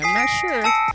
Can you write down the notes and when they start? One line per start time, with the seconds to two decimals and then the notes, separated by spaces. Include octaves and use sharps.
0.02 G#5 D#6 B6 C7
0.16 A#6 D7
0.64 A5 E6 C#7 D7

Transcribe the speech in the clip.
I'm not sure.